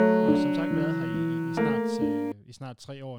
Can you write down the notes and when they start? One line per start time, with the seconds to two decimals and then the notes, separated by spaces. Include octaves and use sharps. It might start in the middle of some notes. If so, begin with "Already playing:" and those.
Already playing: F#3 A3
0.28 D4
0.71 E3
1.14 E3
1.57 A3 A#3
2.01 D4